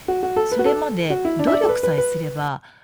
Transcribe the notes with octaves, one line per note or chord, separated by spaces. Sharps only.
F#4
F#4
A4
B4
F#4
A4
F#4
E4
D4
E5
D5
A4
B4
B4
B4